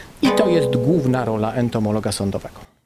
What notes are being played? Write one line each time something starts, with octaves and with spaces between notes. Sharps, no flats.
G3 G#3 B3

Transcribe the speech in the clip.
i to jest główna rola entomologa sądowego.